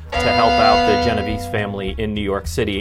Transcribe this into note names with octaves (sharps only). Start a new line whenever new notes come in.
B3 F5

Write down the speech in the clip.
to help out the Genovese family in New York City.